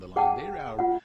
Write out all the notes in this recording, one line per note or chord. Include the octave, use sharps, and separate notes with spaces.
G#4 F#5 G5 A5
F4 F#5